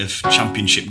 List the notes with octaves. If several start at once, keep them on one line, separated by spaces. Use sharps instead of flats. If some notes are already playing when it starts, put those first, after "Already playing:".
C#3 F#3 C#4 F#4